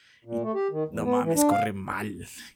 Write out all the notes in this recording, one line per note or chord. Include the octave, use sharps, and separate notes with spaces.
A#2
A3
G4
D#3
E2
B3
E3
D4
F5